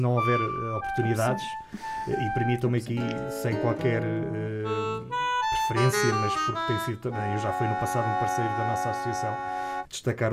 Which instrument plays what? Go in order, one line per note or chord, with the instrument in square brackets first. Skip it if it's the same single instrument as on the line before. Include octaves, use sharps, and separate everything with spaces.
[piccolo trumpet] D6
D6
G5
A5
A5
G5
[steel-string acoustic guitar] A3 C#4
D4 D#4 G4
D#3 E3
[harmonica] A3
B4
A5
G3
G#3
G4
D#4
E4
[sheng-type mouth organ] C#4 F#4 F#5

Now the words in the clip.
não houver oportunidades, uh, e permitam-me aqui, sem qualquer uh, preferência, mas porque tem sido também, eu já fui no passado um parceiro da nossa associação, destacar